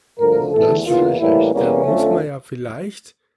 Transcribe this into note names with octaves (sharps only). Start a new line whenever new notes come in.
D2 D3 F3 A#4
E2 E3 A3 A4
E2 E3 A#3 F4
A2 E3 G3 A#3 E4
E2 E3 G3 A#3 C#4
F2 D3 F3 A3